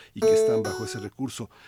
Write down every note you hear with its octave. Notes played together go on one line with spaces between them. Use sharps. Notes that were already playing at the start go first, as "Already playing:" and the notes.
A3
F#4